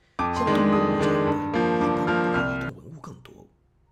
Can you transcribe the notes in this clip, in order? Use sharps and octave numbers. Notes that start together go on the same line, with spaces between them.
F2 D6
C6
D#3 G#3 D4
F2 D#6
D#3 G#3 D4
G2
F3 A#3
G2 D6
F3 A#3 F6
C2 F6